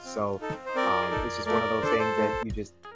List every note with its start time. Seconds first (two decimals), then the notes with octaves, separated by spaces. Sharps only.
0.05 C4
0.41 D#4 A4
0.66 C5
0.75 C4 A#4 D5
1.11 D#4 A4
1.46 A3 A#4 D5
1.81 D4 A4 C5
1.90 D5
1.99 A4 C5
2.17 A3